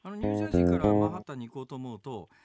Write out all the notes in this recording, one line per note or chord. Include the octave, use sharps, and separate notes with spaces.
G#2
F2
G#2